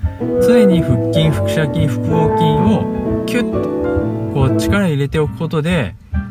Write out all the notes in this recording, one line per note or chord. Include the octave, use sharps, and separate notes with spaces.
E2 B2 B3 E4 B4
E3 B3 E4
D2 D3 A3 F#4 D5
B2 B3 D4
D3 A3 D4 A4
B2 F#3 A3
F#3 A3 E4
E3 D4 F#4 B4 D5
B2 A3 E4
A2 A3 E4 B4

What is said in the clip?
常に腹筋腹斜筋腹横筋をキュッとこう力入れておくことで